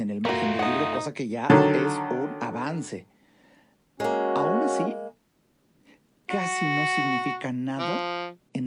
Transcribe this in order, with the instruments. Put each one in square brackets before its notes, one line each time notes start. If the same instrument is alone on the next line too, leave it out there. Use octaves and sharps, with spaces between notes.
[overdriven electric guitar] A3 F4 [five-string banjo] A#3 F#4
[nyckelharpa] D#4 D#6 [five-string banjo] F#5 A5
[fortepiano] D3 D#3 F#3 A5
[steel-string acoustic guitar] G#3 A#3 [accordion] C#4 [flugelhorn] F#4
[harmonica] F#4
F3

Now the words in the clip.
en el margen del libro, cosa que ya es un avance. Aún así, casi no significa nada en